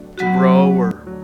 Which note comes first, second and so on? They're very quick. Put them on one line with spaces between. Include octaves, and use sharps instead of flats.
F#4 F#3 B3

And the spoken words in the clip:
to grow or